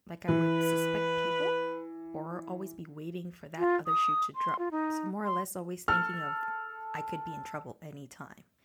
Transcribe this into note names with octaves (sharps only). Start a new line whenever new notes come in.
E3 B4
F4
D#6
C6
F4
D#4
C6
A4 F6